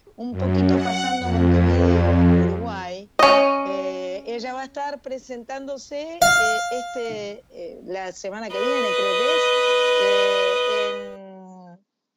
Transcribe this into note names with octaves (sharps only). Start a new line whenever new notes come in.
F#2
F#5
F2
C#4 D#5
F5
B4 D#5